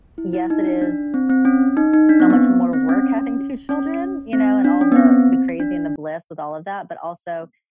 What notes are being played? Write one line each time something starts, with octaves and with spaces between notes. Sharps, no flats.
E4
E4
D#4
D4
D4
C4
C4
C#4
D#4
D#4
D4
C4
B3
C4
C#4
C#4
C4
D4
C#4
B3
C4
D4